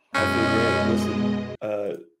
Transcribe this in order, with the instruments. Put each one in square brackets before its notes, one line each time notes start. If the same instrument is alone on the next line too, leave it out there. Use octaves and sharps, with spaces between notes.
[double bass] F#2 [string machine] B2 G#3 D#5 [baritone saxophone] C#4